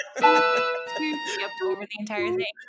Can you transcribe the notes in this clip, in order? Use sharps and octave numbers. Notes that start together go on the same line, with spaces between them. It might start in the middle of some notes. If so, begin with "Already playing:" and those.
B4 E5 A5 B5 E6
A#5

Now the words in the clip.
yep, over the entire thing.